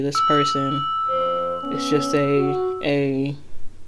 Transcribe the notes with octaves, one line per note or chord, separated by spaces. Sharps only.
E6
F2 C5
B3 C#4
F#4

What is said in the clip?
This person is just a a